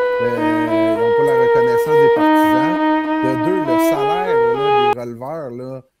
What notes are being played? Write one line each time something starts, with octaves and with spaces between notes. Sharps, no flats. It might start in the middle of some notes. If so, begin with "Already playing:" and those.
Already playing: B4
D#4
E4
A#4
A#4
D#4
D#4
D#4
E4
G#4
A#4
G#4